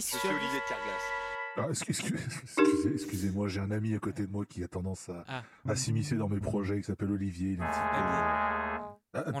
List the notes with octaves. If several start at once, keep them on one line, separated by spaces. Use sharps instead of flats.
A#4 C#5 A5 B5
D4 D#4 G4 A#4
C3
D3
G#2
D#2 G#3 A3 G#4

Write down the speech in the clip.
suis Olivier de Carglass. Ah, excusez, excusez, moi j'ai un ami à côté de moi qui a tendance à, ah. à s'immiscer dans mes projets, qui s'appelle Olivier. Il est un petit peu. Euh, On